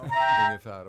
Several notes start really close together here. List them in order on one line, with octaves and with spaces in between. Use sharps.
A#5 E5 G5